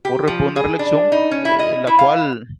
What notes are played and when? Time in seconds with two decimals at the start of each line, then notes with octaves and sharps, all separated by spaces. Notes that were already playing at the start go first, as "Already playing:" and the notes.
0.05 G4
0.27 F3
0.56 G#4
0.79 D4
1.12 D#4
1.31 C#4
1.45 E4
1.59 D#5
1.87 E4
1.99 F5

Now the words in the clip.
corre por una reelección, eh, la cual